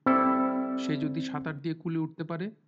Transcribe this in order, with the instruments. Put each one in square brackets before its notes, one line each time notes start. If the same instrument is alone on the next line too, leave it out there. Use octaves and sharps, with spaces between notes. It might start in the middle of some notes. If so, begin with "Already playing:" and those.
[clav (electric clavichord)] G3 E4 A4 [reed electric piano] C4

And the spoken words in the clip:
সে যদি সাঁতার দিয়ে কুলে উঠতে পারে,